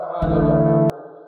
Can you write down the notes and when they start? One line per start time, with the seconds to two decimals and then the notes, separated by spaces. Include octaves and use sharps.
0.22 D3 E3 A3 E4